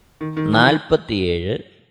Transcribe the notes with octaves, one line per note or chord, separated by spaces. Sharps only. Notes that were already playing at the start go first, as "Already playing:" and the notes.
D#3
D#3
E3